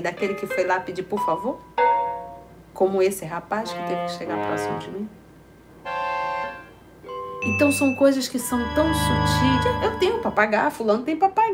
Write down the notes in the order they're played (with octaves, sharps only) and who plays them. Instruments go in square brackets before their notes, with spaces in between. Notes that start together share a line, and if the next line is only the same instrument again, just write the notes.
[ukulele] G#4 D5
C5
B5
B4 C#5 F5 A#5
[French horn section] F3
G#2
[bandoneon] C5 C#5 F5 G5 A5 C6
[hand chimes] G4 B4 C6
[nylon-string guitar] G2 [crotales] E7
[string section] D#2 G#2 D#3 D4 B5 G#6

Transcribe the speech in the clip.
Daquele que foi lá pedir por favor? Como esse rapaz que teve que chegar próximo de mim? Então são coisas que são tão sutis. Eu tenho para fulano tem para